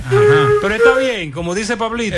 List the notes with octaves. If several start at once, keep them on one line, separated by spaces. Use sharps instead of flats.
G4
G#4
A#4
C5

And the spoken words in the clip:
Ajá. Pero está bien, como dice Pablito.